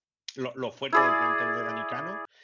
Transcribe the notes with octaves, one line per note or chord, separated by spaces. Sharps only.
E4 G#4 D5